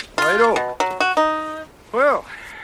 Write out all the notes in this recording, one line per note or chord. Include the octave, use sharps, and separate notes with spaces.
F4
B2
F#3
F#4
D#4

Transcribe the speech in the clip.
righto. Well,